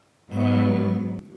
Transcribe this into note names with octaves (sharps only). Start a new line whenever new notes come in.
G#2 F#3 B3